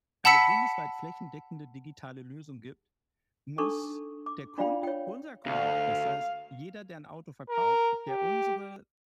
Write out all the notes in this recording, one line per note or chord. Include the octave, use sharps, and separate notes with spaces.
F#5 A5 B5 E6 B6 C#7
D4 D#4 A4 C#6 D6
D6
D4 F4 D5 F5 G5 B5
C#5 G5
D2 F5
A#4
G4